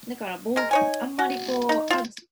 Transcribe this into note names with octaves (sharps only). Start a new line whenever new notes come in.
G#3 A#4
D#4 C#5 G#5
F#4
D#4
F4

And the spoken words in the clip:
だからぼうあんまりこうあ